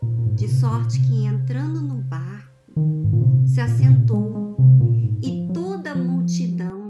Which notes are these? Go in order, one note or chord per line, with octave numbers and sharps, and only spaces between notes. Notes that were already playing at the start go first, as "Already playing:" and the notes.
A#2
A#2
G#2
A#2
C3
A#2
C3
D#3
G#2
A#2
C3
A#2
C3
A#2
G#3
G#3
C3
A#2
G#2
F3
F#3
F3